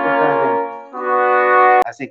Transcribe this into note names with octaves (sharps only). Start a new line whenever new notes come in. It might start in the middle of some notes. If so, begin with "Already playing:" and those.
Already playing: A#3 C#4 F4
A#4
B3 D4 F#4